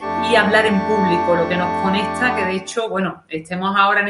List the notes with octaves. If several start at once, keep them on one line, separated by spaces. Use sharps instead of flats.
F2 A3 D4 G4 A5 C#6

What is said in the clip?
y hablar en público, lo que nos conecta, que de hecho, bueno, estemos ahora en